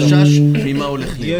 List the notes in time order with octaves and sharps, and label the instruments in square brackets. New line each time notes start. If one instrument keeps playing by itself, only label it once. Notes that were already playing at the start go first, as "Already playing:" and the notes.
Already playing: [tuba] D3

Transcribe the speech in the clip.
זה ממה הולך להיות.